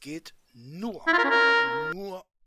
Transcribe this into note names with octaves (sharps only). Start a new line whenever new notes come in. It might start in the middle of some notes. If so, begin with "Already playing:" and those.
E4
F4
A#4
C#4
A#4